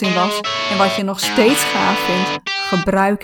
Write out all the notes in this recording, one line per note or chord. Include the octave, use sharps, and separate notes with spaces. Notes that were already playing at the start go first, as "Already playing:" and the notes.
G#3
C#5 E5
G#2
D3 B3
G4